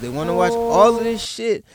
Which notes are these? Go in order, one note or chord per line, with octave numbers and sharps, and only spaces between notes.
A#3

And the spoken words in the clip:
They want to watch all of this shit.